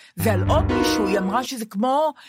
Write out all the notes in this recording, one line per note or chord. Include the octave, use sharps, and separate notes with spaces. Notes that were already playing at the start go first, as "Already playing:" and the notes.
G2
G#1 D2 G2
B3 D#4 F4 F#4 A#4 B4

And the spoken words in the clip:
ועל עוד מישהו, היא אמרה שזה כמו